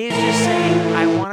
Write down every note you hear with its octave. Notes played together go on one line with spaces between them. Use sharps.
A2 E3 A#4
F4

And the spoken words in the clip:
he's just saying, "I want